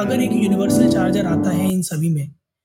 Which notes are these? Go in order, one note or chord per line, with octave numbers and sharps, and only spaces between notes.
A1 A2 E3 G3 B3
F#3 A3
G3 B3
D2 C#3 E3 B3 D4
G1 G2 D3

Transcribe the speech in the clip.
अगर एक यूनिवर्सल चार्जर आता है इन सभी में